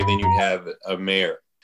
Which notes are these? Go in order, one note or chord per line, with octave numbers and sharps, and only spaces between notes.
G2 B5
F#2 A#5
F5